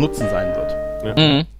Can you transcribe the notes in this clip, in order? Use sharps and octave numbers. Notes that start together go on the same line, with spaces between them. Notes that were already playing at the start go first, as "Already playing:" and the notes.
Already playing: D#3 G3 D4 G4 A#4
D#5
D3 A3 C4
C2 A#2 A3